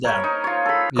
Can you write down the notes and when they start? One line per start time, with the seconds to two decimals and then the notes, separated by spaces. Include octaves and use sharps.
0.05 A#4 C#5 B5
0.24 D#4
0.44 F4 C#5
0.66 A4 B5